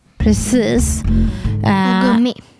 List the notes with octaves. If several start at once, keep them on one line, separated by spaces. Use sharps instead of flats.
D2 G#2
D#3 G#3
F1 D2
F1 A3
G#2 F#3
G#2 D3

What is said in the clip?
Precis. Och Eh, gummi.